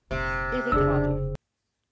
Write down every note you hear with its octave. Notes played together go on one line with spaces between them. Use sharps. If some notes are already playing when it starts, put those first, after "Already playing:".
F1 A#1 C3
F1 C#3 D4 G#4 E6